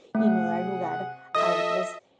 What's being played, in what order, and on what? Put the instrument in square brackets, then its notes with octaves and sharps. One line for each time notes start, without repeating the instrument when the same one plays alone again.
[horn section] C3 G#4 F#5 [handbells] A3
[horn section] F3 A4 [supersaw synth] D#5 E5 [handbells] D#6